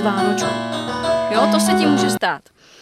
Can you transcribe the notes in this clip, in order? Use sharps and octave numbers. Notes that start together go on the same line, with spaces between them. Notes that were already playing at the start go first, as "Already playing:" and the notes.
Already playing: A#2 G#3
F#4
A#2 E4
D#4
B3
E4
G#3 E4
F#4
A#2
F#4